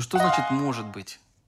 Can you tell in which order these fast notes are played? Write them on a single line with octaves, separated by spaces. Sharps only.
F#5 D#5 C6 F5 G#5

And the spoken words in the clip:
что значит «может быть»?